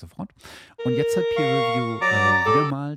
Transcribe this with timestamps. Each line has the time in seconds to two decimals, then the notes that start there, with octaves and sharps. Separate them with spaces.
0.80 A#4
1.36 F5 C#6
2.01 F#3 D5 A#5 D6
2.46 G4 A4